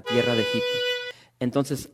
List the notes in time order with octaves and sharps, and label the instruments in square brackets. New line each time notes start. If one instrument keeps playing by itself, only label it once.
[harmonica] G#4 B4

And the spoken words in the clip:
tierra de Egipto. Entonces